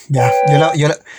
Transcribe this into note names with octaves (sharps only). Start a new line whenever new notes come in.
B4 C#5 G5